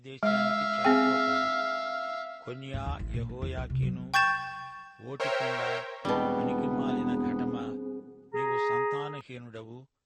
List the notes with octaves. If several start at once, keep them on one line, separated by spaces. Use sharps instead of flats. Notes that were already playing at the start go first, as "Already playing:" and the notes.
G#3 E5 F5
C4 G#4 G5
G#2
D#2
A1
A#2
D#3
E2
B1
C3
F#3
G5 C#6 G6 A6 E7
A#4 C5 C#5 E5 G5
E1 B2 G3 B3 C4 G#4
G#4 A#5